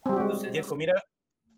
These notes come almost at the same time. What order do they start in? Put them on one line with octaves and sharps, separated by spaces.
C4 G3 G4 F#4 G#3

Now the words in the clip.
Entonces, Jerko, mira,